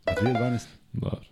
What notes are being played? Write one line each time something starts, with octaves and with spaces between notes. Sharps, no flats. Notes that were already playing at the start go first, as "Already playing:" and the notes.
E5
B4
G5
F5